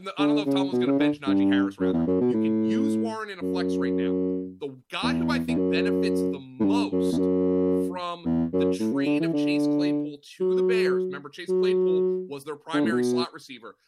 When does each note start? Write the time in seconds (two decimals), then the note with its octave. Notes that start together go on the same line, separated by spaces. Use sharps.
0.19 D3
0.46 C#3
0.72 B2
0.86 C#3
1.00 D3
1.27 G2
1.80 F#2
1.93 E2
2.07 F#2
2.21 B2
2.33 A2
3.42 F#2
5.03 E2
5.48 E2
5.57 F#2
6.60 A2
6.64 G2
6.92 F#2
7.12 E2
7.18 F#2
8.25 E2
8.53 F#2
8.80 A2
8.93 C#3
9.06 D3
9.20 E3
9.33 D3
10.41 F#3
11.49 F#3
12.74 D3
12.85 A2
12.92 B2